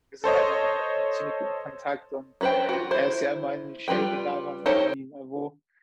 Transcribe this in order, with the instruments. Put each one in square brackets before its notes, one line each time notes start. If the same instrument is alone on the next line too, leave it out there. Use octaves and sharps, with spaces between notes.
[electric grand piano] A4 C5 C#5 D#5
[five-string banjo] C#4 D#4 B4 C5 G5
F4 F#4
E4 C5
G3 F4 B4 G5
D#4 G4 A4 C5 C#5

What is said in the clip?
wir sind halt noch im, im, ziemlich guten Kontakt und er ist ja immer in Shape, egal wann, egal wie, egal wo.